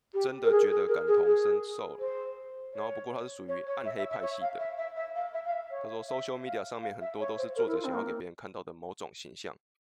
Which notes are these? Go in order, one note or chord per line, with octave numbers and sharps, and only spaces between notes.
G4
A#4
G#4
G#4
A#4
G#4
G#4
C5
C#5
C#5
C#5
E5
E5
E5
C#5
F5
E5
E5
E5
F5
E5
F5
E5
C#5
E5
F5
F5
E5
C#5
C5
A#4
E4
F4
C4
A#3